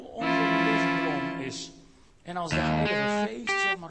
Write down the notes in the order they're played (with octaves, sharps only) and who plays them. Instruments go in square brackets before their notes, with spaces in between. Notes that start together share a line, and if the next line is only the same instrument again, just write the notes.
[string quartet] E3 F3 C#4 E4 F4 A5
[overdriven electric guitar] D#2
G#3
G4